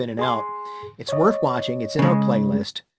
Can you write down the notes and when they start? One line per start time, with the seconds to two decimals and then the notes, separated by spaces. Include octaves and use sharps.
0.19 G#4 C6
1.09 C#5 D#5
1.99 C#3 G#3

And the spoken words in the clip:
in and out. It's worth watching. It's in our playlist.